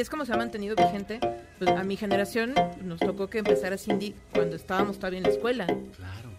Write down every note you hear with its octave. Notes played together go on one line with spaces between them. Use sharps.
A#2
F3 A#3 F4
A#2
F3 A#3 F4
A#2
F3 A#3 F4
C2
C3 G#3
C2
C3 G#3
C2
C3 G#3
C2